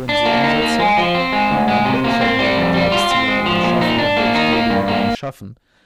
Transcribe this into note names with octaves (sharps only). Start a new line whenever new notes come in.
D4
A#3
D#4
A#3
G#3
F3
C4
G#3
D2
G#3
C3
A#3
C4
G3
F2
G3
F4
C4
G#3
F3
A#2
D#4
D4
A#3
D#4
A#3
G2
A#3